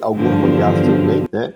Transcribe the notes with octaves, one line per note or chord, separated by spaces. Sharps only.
G2 D3 F3
E2
B2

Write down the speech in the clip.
alguns mangás também, né?